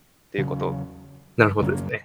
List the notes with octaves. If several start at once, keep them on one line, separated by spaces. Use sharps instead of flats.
E2 C#3 F#3
F#2 C#3 F#3 A#3